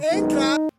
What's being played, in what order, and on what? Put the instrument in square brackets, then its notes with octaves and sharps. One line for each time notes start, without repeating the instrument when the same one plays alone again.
[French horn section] F#2 D#3 G#3 B3 D#4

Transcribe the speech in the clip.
Entra!